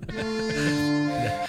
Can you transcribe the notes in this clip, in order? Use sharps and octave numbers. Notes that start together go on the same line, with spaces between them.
A3 F4
D3
C5 F5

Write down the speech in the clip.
Det,